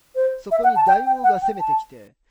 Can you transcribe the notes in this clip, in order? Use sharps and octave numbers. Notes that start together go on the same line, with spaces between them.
C5
E5
F#5
A5
G5
G5
F#5
G5
A5